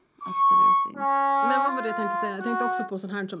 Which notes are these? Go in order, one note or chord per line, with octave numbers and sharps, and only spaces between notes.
C#6
C#4
F4
F#4